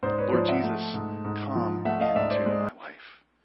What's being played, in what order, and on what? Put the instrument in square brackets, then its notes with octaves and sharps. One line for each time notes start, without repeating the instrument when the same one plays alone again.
[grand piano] G#2 C5 D5
B4 C#5
F3 C5 D5
E5 F#5
A3
G#2
G#2
F3
A3 E5 F#5
D#5 F5
G#2 D5 E5
C5 D5
G#3